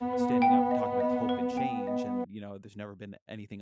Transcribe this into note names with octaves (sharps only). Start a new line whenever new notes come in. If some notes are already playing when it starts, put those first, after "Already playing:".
Already playing: B3
B4
G5
D#5
D#5
B4
B3 G5
D#5